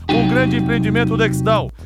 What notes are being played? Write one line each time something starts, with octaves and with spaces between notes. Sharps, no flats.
C3 F#3 D#4 F#4 G4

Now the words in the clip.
Um grande empreendimento da Exdal.